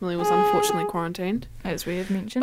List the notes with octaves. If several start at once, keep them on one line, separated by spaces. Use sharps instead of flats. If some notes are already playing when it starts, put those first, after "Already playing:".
G#4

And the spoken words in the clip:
Millie was unfortunately quarantined, as we have mentioned.